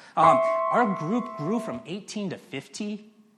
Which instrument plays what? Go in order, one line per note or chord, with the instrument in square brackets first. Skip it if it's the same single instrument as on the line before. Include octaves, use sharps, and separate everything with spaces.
[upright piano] E5 C6 C#6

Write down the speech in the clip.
Um, our group grew from 18 to 50,